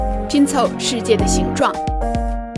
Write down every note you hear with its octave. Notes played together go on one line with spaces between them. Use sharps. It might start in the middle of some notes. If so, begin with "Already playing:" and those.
Already playing: F#2 G#3
F#3 C#4 A#4
C#3 A#3 F#4
F#2 C#3 F#3 D#4 F#4
F#2 F#3 A#3